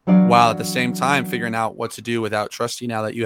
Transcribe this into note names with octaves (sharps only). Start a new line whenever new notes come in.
E3 F#3 D4 D5 F5